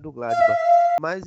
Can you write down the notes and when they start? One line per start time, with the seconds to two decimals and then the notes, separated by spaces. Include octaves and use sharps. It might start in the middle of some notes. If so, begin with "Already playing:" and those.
0.29 F5
0.40 E5
0.52 F5